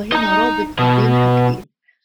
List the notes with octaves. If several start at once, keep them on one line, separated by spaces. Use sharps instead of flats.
D#4 A#5
B2